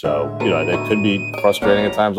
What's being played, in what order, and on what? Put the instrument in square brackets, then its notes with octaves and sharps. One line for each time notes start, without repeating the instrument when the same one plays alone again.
[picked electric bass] A2 D3 G#3 [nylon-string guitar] E5
[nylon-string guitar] B3 F#4 [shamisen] A4 A#4 C5 [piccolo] D#7
[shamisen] A3 D#4 E4
[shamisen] C#5 D#5 [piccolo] D7
[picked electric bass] A#1 A#2 G3 [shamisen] A#3 D#4 F#5 [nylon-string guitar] C#4 [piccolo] A#5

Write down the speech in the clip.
So, you know, that could be frustrating at times.